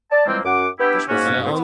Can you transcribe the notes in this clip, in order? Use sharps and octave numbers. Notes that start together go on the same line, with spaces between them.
D5 A5
E3 F3 G3 G#3 A#3 C4
F#2 F#5 D6
B3 D4 E4 G4
G#2 A#3 C#4 F#4